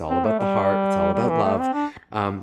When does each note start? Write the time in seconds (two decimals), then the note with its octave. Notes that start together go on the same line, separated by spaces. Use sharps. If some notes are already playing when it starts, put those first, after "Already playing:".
0.10 C4
0.25 A3
0.39 G3
1.14 G3
1.29 E3
1.44 A3
1.60 C4
1.74 D4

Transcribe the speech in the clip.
all about the heart. It's all about love. Um,